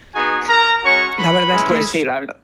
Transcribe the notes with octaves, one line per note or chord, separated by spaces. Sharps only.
B3 D#4 F#4 G#4 G#5
A#4 A#5
G#3 C#4 F#4 C#5 C#6
B4 B5
G#3 C#4 E4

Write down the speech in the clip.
La verdad es que... Pues es... sí, la verdad.